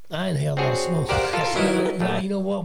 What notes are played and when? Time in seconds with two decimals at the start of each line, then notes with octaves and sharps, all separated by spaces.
0.57 C4 D4 F#4 G#4 C#5
1.09 G4 A#4 C5 D5 F5 F#5
1.33 F4 A4 A#4
1.55 D#3 F#3 E4 A#4 B4 D#5
2.00 A#1 A3